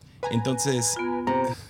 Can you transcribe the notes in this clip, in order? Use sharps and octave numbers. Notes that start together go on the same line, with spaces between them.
B4 G#5 A#5
B3 F4
C3 A#5